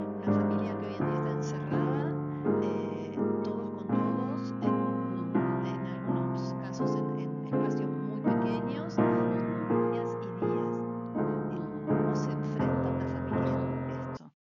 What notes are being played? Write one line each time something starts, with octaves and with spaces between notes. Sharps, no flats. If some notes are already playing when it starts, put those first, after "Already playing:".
Already playing: G#1 G#2 D#3 G3 D4
G#1 G#2 D#3 G3 D4
D2 D3 F3
D2 D3 F3
G#2 G3 A#3 F4 G#4
G#2 G3 A#3 F4 G#4
A#2 G#3 C4
A#2 G#3 C4
C2 C3 F3
C2 C3 F3
D3 G#3 C4 F4 C5
D3 G#3 C4 F4 C5
C2 A#2 F3 A#3 D#4
C2 A#2 F3 A#3 D#4
A#2 F3 A#3 F4 G#4
A#2 F3 A#3 F4 G#4
D2 D3 F3 G#3 D#4
D2 D3 F3 G#3 D#4
F1 F2 C3
F1 F2 C3